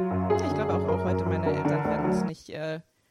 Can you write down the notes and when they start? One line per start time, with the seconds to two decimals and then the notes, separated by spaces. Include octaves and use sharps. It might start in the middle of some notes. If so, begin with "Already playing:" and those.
Already playing: F#3 F4
0.11 F#2
0.30 F#2 G#4
0.50 D3
0.69 F#2
0.88 F#2 A#4
1.07 F#2
1.26 F#2
1.46 D3 A#4
1.65 D3
1.85 D2
2.04 F#3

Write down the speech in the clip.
ja, ich glaube auch, auch heute meine Eltern fänden es nicht, äh,